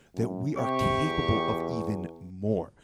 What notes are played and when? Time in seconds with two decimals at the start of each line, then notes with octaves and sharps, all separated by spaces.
0.15 F#2
0.56 C3 G4 C#6
1.05 E2